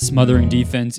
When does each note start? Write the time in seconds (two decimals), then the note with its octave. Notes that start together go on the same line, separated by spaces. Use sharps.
0.02 B2
0.17 G#3
0.33 E2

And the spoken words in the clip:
smothering defense